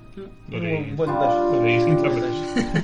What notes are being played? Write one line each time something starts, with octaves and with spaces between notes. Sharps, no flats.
G3 D4 F4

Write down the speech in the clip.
¿no? Lo Un leí. buen, detalle. Lo leí sin Buen saber. detalle.